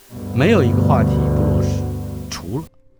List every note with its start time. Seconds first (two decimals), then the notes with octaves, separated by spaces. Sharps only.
0.11 D2 G2 B2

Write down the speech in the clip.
没有一个话题不落实，除了